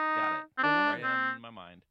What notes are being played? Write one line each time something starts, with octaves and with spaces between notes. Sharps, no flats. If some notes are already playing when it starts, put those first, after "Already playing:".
Already playing: D#4
C4
D4
C4